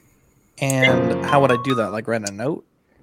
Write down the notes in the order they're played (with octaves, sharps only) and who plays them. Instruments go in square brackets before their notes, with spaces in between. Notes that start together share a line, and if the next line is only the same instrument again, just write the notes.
[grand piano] F#2 C#3 F3 A#3 F4 [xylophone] C5
[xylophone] C6
C#6
D#6